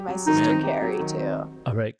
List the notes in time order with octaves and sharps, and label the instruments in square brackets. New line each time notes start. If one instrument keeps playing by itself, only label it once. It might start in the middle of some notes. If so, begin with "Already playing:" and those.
Already playing: [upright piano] G4
F#3
[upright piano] D#3 [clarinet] D#4
[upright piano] C4
G4
F#3
D#3
C4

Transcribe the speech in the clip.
my sister Man. Carrie, too. all right,